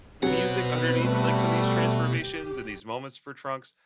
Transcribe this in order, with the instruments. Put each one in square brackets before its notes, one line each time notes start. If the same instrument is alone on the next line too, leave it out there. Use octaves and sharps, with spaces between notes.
[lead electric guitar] B2 F#5 [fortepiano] F#3 [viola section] C4 B4
[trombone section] G3 A3
[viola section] G4